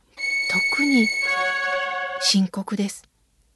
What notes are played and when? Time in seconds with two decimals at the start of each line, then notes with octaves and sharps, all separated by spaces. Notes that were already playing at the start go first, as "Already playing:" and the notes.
0.19 C#7
1.22 C#5 F#5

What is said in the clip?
特に深刻です。